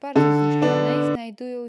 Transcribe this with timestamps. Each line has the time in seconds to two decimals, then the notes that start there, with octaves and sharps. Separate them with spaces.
0.16 D3 A4
0.62 B3 D4